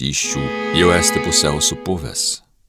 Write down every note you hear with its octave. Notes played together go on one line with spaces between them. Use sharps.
A3 B3 G#4